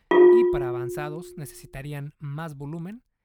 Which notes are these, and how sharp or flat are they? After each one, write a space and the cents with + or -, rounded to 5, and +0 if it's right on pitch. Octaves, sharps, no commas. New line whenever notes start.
F4 +35